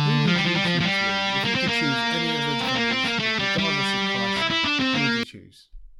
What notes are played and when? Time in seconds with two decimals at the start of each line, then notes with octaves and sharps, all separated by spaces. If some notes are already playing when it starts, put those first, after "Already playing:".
Already playing: D3
0.27 F3
0.36 G3
0.45 F3
0.55 G3
0.65 F3
0.80 F3
0.85 G3
1.44 A#3
1.55 C4
1.67 A#3
2.61 C4
2.76 A#3
2.90 C4
3.05 A#3
3.19 A3
3.39 G3
3.58 G3
4.36 E4
4.50 E4
4.64 D4
4.80 C4
4.94 A#3